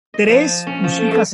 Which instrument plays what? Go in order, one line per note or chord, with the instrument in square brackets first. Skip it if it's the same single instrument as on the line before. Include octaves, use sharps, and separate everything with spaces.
[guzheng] D#5
F3
C#4
F3
A3
A3